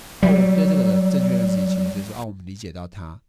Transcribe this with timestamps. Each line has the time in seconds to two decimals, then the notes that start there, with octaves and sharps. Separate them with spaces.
0.23 F#3 G3